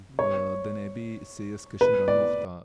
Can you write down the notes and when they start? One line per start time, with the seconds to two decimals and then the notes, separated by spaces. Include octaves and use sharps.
0.19 C#5
1.81 B4
2.08 D5